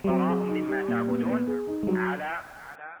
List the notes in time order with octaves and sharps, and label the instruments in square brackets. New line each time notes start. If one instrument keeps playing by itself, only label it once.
[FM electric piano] G3
[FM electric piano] F#3 [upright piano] C4
[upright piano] G#4
D#4
G3
A#2
B3
B3
G#4
D#4
[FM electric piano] G#3
[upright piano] F#3 [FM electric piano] G3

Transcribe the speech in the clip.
براء مما تعبدون على